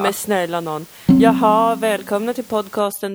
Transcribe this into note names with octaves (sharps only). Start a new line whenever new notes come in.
F#3 C4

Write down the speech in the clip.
men snälla någon. Jaha, välkomna till podcasten.